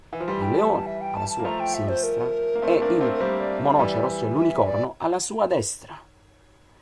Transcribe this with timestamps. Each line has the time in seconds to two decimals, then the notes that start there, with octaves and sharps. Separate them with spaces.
0.13 E3
0.20 F3
0.28 E3 G3 C6
0.42 G5
0.57 A5
0.72 A5
0.86 E5
1.01 G5
1.16 A5
1.30 A5
1.39 A#3
1.44 F3 A3 A#5
1.60 G5
1.74 E5
1.89 C5
2.03 A#4
2.55 A#3
2.62 A3 C4
2.82 A#3 D4
3.00 A3 C4
3.14 A#4
3.20 G3 A#3 C5
3.40 D5
3.60 E5
3.79 E3 G3 D5
4.37 E5
4.67 D5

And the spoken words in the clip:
il leone alla sua sinistra e il monocero, cioè l'unicorno, alla sua destra.